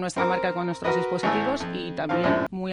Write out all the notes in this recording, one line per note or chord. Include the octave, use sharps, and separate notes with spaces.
C4 A#4 D6
F#4 A#4 B4 D#5
G#1 G#2 A3 E4 E6
F2
A#2 F3 C4 F5
F#2 A2 C3 F3 G#3 D4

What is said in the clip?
nuestra marca, con nuestros dispositivos y también muy